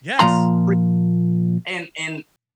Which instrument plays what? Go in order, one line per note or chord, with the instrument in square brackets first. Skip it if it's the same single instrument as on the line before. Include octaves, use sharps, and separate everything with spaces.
[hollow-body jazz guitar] A#2 F3 A#5 C6